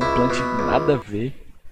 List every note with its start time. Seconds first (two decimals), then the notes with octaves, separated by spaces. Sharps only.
0.01 C#2 E4
0.30 B2
0.59 C#2